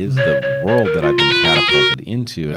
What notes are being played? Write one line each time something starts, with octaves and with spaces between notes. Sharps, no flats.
C#5
C#5
C#5
A#4
F4
A#4
B4
A#4
G#4
F#4 A#4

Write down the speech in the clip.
is mm-hmm. the world that I've been catapulted into right.